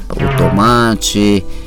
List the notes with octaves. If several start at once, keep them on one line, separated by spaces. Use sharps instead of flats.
C#3
C3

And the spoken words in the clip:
o tomate,